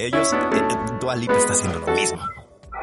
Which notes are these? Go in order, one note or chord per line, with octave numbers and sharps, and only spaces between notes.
C#4 E4 C#5
B3 D4
A3 C#4
G#3 B3 B4
F#4 A4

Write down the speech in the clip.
ellos, eh, Dua Lipa está haciendo lo mismo.